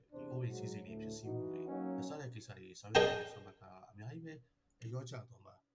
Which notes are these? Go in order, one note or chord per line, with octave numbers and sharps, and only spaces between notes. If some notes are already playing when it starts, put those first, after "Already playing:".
E2 C3 D4 C5
G#2 F#3
D2 A2 A3
E3 D#4 F#4
F#3 A#3 C#4 D#4
G#4 A#4 D#5 G5 G#5